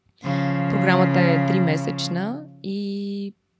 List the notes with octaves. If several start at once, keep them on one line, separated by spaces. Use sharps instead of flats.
C#3 F3